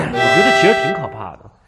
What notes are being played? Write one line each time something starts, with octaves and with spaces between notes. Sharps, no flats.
G4 E5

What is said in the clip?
我觉得其实挺可怕的。